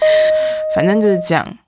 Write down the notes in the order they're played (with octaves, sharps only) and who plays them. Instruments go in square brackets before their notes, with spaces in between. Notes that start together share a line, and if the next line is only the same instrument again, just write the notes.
[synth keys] D#5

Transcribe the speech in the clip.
反正就是这样。